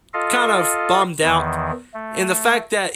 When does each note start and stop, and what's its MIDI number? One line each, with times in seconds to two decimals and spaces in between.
0.14 1.02 65
0.14 1.02 69
0.14 1.02 75
0.14 1.02 77
1.24 1.71 40
1.24 1.71 51
1.24 1.71 52
1.94 2.60 57